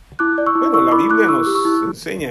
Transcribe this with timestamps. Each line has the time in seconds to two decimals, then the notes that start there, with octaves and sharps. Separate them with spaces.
0.19 E4 D6 F#6
0.38 D5
0.46 C#6 E6
0.55 E4
0.73 E4 C#6 E6
0.91 E4 B5 D6
1.10 E4 D6 F#6
1.28 E4 C#6 E6
1.46 G4
1.55 C#6 E6
1.65 E4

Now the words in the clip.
Bueno, la Biblia nos enseña